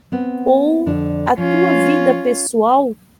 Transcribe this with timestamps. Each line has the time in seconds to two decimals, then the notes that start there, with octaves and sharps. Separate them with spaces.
0.12 B3 C4
0.86 F2 D3 D4
1.38 F3 C#4 F4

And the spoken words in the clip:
ou a tua vida pessoal